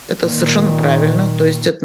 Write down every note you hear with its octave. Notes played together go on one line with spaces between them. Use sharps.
A#2 D#3